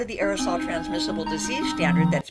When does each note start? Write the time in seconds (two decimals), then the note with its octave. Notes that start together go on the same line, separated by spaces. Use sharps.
0.22 D#4
0.39 C4 G#5
0.57 D#4
0.74 D#4
0.91 D#4
1.09 G#3
1.26 D#4 A#5
1.44 D#4
1.62 C4
1.79 F3
1.97 D#3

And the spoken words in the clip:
of the aerosol transmissible disease standard that's